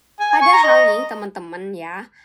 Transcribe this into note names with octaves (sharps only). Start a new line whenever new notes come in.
G#5
G#5
C#6
A#5
D#5